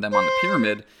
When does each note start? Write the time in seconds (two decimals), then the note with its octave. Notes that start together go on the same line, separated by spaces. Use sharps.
0.11 C5